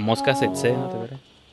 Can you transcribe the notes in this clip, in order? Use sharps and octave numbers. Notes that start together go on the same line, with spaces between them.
C#4
F#2
C#3
F#3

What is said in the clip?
mosca Setse, ¿no te acuerdas?